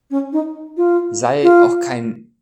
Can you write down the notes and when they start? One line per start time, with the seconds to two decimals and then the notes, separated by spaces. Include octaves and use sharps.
0.11 C#4
0.33 D#4
0.77 F4
1.43 F4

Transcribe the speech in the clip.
Sei auch kein